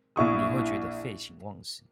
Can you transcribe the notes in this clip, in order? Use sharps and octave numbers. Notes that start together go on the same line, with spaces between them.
A#1 E4 C#6 D#6